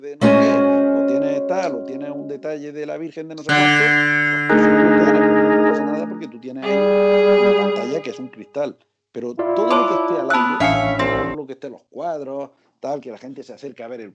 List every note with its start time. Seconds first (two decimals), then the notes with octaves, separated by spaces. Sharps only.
0.21 G#3 C#4 F#4 C5 G#5
3.49 D3 F#6 G#6
4.50 A3 D4 D#4 G#4 A#4 F#6
6.63 G3 G#4
9.39 E4 F4 D5 F5
9.71 C#5 A5 C6 D6
10.30 B3 A5 E6 F#6
10.60 A1 C#4 D4 C#5 E5 F5 G#5 C#7
10.99 C2 C4